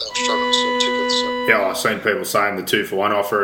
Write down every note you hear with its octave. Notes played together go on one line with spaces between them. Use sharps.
B3 B5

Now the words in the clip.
They were struggling to sell tickets. So yeah, I've seen people saying the two for one offer.